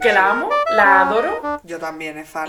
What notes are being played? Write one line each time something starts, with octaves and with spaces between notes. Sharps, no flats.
F#5
A#4
D5
E5
C#4
D#5
D4